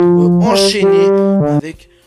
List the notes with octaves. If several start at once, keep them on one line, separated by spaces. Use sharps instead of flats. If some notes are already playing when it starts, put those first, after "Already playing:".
Already playing: F3
A3
G3
G3
D3